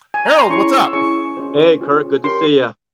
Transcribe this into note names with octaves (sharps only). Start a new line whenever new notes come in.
G#5
A#5
C6
C#4 E4 G#4 C#5 C#6
E6
C#4 E4 G#4 C#5 C#6
C#4 F4 G#4 C5
C#4 F4 G#4 C5
G4 A#4 C#5 C6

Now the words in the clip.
Harold, what's up? Hey, Kurt, good to see you.